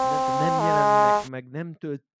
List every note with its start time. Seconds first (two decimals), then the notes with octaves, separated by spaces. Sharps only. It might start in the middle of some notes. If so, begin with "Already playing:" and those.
Already playing: C4
0.60 G#3